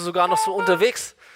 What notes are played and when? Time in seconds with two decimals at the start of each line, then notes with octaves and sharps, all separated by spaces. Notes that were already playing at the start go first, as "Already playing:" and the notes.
0.28 A4
0.59 A#4